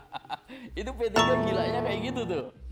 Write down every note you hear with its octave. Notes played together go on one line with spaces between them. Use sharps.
E2 A#2 A3 A4 E5 A#5 C#6 A6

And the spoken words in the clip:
itu P3 gilanya kayak gitu tuh.